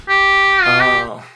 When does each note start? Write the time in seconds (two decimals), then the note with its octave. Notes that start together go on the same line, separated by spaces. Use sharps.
0.09 G4
0.62 F4
0.80 G4